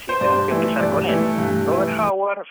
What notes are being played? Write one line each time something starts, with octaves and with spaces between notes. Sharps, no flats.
C5
G2 D5
E3 A3
G2 D5
E3 A3
G2
E3 A3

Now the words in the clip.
sí, tenemos que empezar con él. Robert Howard